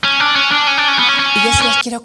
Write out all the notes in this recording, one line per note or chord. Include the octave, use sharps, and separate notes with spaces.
C#4
D4
C#4
D4
C#4
D4
C#4
B3
C#4
C#4
C#4